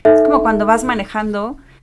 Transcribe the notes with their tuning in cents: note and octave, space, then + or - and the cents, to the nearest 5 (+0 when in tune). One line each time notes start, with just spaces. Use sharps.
D#4 +0 A4 +0 E5 +0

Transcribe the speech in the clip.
Es como cuando vas manejando